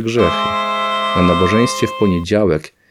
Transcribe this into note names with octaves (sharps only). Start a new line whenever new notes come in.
G#3 C5 E5 D6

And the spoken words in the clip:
grzechy. Na nabożeństwie w poniedziałek,